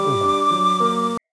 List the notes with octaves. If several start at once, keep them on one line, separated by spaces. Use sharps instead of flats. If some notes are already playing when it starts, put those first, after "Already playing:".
Already playing: G3 D6
D4
F#3
A#3